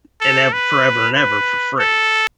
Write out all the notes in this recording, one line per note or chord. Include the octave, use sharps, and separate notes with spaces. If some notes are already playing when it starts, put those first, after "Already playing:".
A4
B4
B4
A4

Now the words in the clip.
and ev- forever and ever for free.